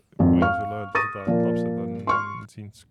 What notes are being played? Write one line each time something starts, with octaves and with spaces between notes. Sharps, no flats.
G#1 F2
F5 C#6 F6
C#6 D#6 A6 A#6 D#7
A#2 F3 A#3
C6 C#6 F6